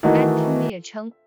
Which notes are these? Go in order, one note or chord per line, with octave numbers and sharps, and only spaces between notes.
D#3 E3 A3 D#4 F#4